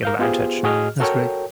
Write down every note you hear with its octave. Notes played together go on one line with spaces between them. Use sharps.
A#4 F5 G6
B3 F4 G4 G#4 C5
A2 F#4 G#4 D#5 F6
F#4 A4 A#4 C#5 G5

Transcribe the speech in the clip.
advantage. That's great.